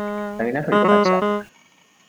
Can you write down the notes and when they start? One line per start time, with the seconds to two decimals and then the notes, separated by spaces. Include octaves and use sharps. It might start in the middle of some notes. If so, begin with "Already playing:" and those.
Already playing: G#3
0.72 G#3
0.84 F#3
0.88 G#3
1.05 F#3
1.22 G#3